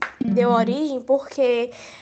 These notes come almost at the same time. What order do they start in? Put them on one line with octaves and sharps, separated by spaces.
C4 A#3 G3 F#3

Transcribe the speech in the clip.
deu origem porque